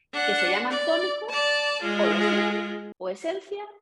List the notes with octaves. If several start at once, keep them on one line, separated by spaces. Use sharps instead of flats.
D4 F#5
D5
D5 A5
G#3 F4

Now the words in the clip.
que se llaman tónico o loción o esencia,